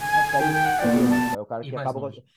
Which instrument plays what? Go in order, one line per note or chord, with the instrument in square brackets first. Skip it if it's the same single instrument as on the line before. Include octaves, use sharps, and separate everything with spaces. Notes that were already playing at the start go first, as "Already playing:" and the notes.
Already playing: [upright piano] D3 [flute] G#5
[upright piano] D#3 [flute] G5
[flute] G5
F#5
D5
[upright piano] A#2
B2
[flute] A5